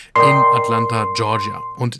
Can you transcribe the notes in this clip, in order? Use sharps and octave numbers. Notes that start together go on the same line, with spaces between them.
A#2 D#5 G5 C6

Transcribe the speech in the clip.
in Atlanta, Georgia. Und